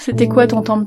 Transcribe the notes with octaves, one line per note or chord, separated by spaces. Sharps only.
G2 A#2 E3 A3